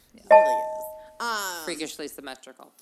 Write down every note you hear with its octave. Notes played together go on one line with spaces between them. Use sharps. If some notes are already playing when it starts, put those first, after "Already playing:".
D#5 A5